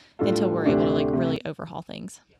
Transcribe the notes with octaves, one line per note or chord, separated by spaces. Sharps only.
A2 G3 D4 F4 A4
D2 C3 A3 D4 G4
C3 A3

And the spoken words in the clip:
until we're able to like really overhaul things.